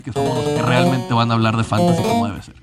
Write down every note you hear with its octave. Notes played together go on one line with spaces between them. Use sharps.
C#3
D#3
D3
D3
D#3
E3
F3
F#3
F3
E3
F#3
A3
A#3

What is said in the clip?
que somos los que realmente van a hablar de fantasy como debe ser.